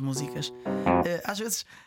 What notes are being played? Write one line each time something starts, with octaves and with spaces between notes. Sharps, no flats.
B2
G2 C3 D#4
F2 G#3 F#4